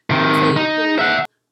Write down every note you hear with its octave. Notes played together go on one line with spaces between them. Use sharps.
C3 D#3
D#4
E5 F#5